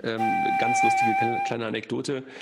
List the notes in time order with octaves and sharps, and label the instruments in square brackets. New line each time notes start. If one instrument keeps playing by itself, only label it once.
[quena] G5